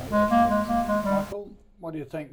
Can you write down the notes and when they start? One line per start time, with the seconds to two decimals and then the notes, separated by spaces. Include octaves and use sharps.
0.12 G#3
0.31 A#3
0.49 G#3
0.68 A#3
0.87 G#3
1.05 G3